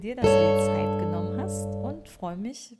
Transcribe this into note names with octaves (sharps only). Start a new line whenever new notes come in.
G2 A4 C#5